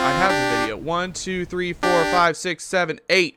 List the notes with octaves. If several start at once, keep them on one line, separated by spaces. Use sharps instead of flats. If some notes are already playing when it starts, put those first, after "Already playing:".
Already playing: C4 F4
D4 G4
D4 G4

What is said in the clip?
I have the video. One, two, three, four, five, six, seven, eight.